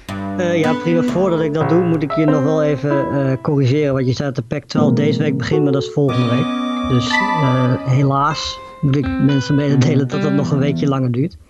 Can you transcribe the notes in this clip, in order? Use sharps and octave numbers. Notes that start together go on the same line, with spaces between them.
G2
B3
D2
A#1
E5
C4
E4
A#2 E3 G#3 A#3 C4 A#4
F#4 A4
B3 C#4 D#5 D6
A5 B5 B6
C5
C4
B4
B2
G3
E2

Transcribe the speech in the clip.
Uh, ja, prima. Voordat ik dat doe, moet ik je nog wel even uh, corrigeren. Want je zei dat de PAC 12 deze week begint, maar dat is volgende week. Dus uh, helaas moet ik mensen mededelen dat dat nog een weekje langer duurt.